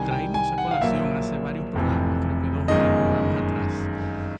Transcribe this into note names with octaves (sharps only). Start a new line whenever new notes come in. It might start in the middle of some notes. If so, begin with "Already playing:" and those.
Already playing: C2 C3 D#3 G3 G#5
G5
G#5
F#5
F5
A#1 A#2 F#3 A#3 E5
F1 F2 C3 E3
G1 F#2 D#3 G#3 D#5